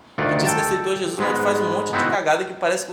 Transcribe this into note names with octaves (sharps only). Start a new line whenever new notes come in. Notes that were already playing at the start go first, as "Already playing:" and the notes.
D2 D#3 F4 D5 F#5
A4 G5 A5
G#2 G#3 B3
B3 C4 D#4 E4 F#4 C5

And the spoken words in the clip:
Tu diz que aceitou Jesus, mas tu faz um monte de cagada que parece que